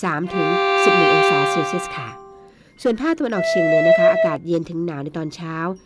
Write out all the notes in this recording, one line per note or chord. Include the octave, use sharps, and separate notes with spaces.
F4 G4
E5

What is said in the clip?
3-11 องศาเซลเซียสค่ะ ส่วนภาคตะวันออกเฉียงเหนือนะคะ อากาศเย็นถึงหนาวในตอนเช้า